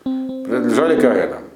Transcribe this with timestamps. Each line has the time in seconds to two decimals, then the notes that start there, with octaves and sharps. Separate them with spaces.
0.06 C4
0.29 C4
0.52 D4
0.75 C4
0.88 C4
0.97 B3